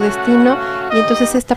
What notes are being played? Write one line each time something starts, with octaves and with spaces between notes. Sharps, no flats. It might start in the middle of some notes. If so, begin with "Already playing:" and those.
Already playing: A3 C#4 F#4
F#5
F5
B3 D#4 G4 D#5